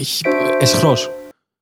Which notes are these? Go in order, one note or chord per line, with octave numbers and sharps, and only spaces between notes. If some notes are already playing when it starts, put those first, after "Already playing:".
D4 F#4 C5 E5 B6 D7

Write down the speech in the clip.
εσχρός.